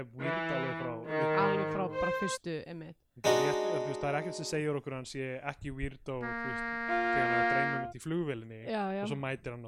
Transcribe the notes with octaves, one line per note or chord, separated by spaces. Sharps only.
E3
D#3
C5
G#3 D4 D#4 F#4
A#3
F4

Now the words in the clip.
Er weird alveg frá upphafi alveg frá bara fyrstu einmitt. bara rétt, veist, það er ekkert sem segir okkur hann sé ekki weird og þú veist þegar hann er að dreyma um þetta í flugvélinni já, já, og svo mætir hann